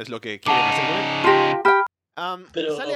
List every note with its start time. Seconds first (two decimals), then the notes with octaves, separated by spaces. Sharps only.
0.46 C#3 D#4 F#5 A5 D6
1.24 F4 G4 A5 C6 A#6
1.65 G4 G5 B5 F6